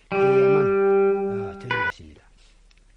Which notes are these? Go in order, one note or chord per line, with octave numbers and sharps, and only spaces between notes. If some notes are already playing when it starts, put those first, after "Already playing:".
G3
B4